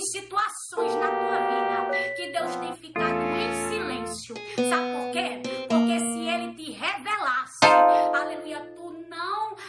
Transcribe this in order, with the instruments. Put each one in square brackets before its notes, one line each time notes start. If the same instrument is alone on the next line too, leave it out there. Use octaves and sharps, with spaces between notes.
[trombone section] B2 A#3 G4 [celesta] A4 A#4 A5
[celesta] C#5 B6
[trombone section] F3 B3 C4
[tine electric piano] E2 A3 D#6 [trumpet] C#4 [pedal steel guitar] F4 [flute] A4
[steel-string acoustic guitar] G#4
B3
C4
A#3
[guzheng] D#4 F4 A4 C5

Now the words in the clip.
situações na tua vida que Deus tem ficado em silêncio. Sabe por quê? Porque se ele te revelasse, aleluia, tu não